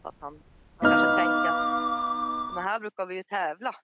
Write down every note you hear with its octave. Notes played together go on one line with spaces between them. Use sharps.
B3 D#4 F5 D6 F6